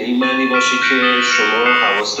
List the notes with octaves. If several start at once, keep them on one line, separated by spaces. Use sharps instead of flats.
C#6 A6 D#7
C#6 F6 B6 D7 E7
F#6 G6 A#6 B6 C#7 D7
D#6 A6 B6 E7 F#7 G7
F6 A#6 C#7 E7 F7
C#6 D#6 F#6 C7 C#7 E7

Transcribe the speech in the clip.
این معنی باشه که شما حواست